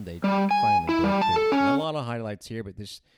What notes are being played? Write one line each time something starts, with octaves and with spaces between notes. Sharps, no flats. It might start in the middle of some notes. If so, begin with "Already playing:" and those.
G3
G#5
E4
G3
A5
A4
C#4